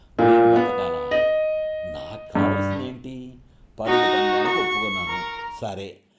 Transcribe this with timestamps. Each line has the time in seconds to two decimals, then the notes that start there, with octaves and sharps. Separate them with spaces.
0.19 A#2
0.56 B3
1.11 D#5
2.35 G2
3.86 D#4 F#4
4.46 C#6
5.08 A#4